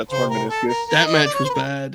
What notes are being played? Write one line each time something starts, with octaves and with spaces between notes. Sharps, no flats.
C5
A#4
A4
A#4
A#4
D#5
D5
C#5
C5
B4
A#4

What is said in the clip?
a torn Oh, meniscus. That match was bad.